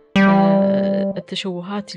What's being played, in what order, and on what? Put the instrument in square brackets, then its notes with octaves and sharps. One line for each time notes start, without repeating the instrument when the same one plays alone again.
[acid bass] G3